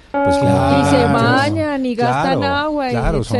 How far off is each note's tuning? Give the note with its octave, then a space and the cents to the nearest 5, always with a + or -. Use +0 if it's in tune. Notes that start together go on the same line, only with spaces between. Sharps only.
C#4 +25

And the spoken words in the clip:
Pues Claro. Y se bañan y gastan Claro, agua, y claro.